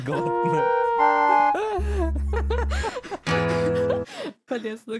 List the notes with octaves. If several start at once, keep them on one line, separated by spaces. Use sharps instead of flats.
F4 A#4
B4 G5
D4 G5 A5 C6
G#5
C#2
E2 G#2 E3